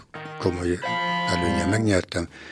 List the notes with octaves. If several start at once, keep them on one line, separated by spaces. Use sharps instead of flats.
D#3
F3 C5 F5 B5
G#2 G3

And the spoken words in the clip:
komoly előnye megnyertem.